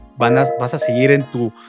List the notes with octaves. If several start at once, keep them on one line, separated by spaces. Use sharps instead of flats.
F4 A#4 F5
D#5
F5
D#5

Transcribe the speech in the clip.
van a, vas a seguir en tu,